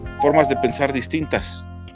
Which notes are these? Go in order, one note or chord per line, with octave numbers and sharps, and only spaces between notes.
G#5
D#5
F5